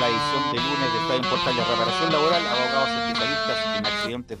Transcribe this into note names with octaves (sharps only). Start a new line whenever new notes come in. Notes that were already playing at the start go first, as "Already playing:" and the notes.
Already playing: D3
E3
F#3
F3
E3
F3
F#3
F#3
G#3
A#3
A#3
A3
G#3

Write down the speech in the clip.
la edición de lunes de Estadio en Reparación Laboral, abogados especialistas en accidentes